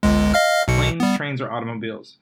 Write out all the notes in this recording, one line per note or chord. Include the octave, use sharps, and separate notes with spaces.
G1 C#2 G#3
D#5 F5 F6
B1 B2 C#7
G3 B3